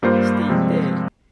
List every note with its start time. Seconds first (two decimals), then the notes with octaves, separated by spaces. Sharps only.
0.02 G2 G3 A#3 F4 C5
0.49 C3 F3 G#3 C4